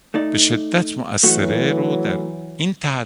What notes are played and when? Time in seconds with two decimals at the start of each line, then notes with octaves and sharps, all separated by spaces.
0.14 A3 D#4 D5
1.23 E3 F#3 A3 F#4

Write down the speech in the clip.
به شدت مؤثره رو در این